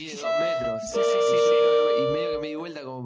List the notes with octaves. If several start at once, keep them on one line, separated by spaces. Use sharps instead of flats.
E5
A#4 D5